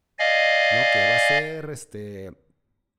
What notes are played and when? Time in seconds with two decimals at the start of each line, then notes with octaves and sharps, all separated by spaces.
0.19 D5 D#5 F5 G#5